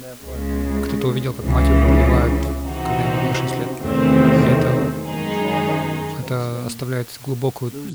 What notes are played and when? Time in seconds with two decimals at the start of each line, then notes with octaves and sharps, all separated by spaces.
0.21 C#2 C#3 G#3
1.42 C#2 C#3 E3
2.62 C3 E3 C4 D#4 F#4
3.82 E2 C3 D#3 A3 C4
5.02 F#2 D#3 G#3 D#4 G#4